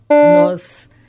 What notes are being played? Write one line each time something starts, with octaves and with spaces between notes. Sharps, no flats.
D4